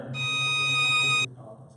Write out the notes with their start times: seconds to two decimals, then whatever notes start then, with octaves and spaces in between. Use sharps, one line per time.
0.17 D#6